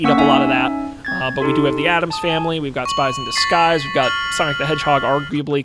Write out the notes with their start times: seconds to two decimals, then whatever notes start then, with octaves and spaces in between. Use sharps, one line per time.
0.04 A#3 C#4 F#5 C#6 E6 B6
0.17 C#4 D#4 E5 G#5 E6
1.05 C4 G#6 A6
1.40 D#4 G4 A4 C6
2.10 A5 D#6
2.30 G#5
2.85 C#6 F#7
3.36 C#6 A6 B6 C7
4.03 F6 F#7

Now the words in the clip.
eat up a lot of that. Uh, but we do have the Addams Family. We've got Spies in Disguise. We've got Sonic the Hedgehog, arguably